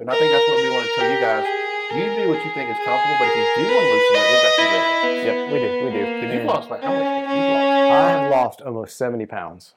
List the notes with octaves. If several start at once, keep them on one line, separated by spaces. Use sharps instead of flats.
A#4
A#4
G4
G#4
A#4
G#4
G#4
A#4
B4
D#5
E4
B3
B3
A#3
C#4
C#4